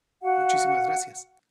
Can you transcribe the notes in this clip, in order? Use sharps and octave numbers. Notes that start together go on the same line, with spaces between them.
F#4 F5 F#5